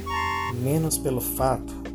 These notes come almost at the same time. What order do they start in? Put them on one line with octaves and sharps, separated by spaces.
C#6 A#5 A5 C6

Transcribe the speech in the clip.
Menos pelo fato